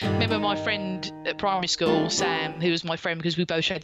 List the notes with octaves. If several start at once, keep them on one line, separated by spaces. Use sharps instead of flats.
G2 A#2 D3 D#3 G3
D#3 D#4
E3 G3 A3 C#4 D4 F4
E3 C#4 G4 B4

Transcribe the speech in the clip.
remember my friend at primary school, Sam, who was my friend because we both shared